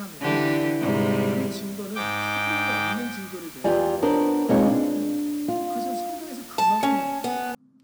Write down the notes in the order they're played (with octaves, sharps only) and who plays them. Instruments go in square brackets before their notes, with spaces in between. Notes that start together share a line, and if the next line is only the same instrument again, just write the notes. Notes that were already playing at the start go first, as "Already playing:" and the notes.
[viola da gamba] D3 E3 G4
G#2 C3 G3
[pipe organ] G#2 G5 D6
[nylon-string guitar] E2 F4 G4 D5 G#5
B3 D4 A#4 C5 C#5
B2 G#3 C4 D#4 F4 C#5
D4
F4
[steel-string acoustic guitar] A5
C#4
B3